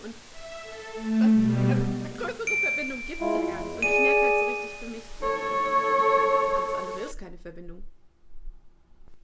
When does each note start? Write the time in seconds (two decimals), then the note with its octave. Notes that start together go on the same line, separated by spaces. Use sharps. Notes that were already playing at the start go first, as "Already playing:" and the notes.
0.28 E5
0.62 A4
0.95 A3
1.31 B2 G3
2.47 D7
3.20 G#3 E4 F4
3.45 E2
3.82 G#4 D5 D#7
5.22 A4 C#5